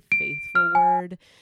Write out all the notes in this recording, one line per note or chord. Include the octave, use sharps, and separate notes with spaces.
D7
F6
G#5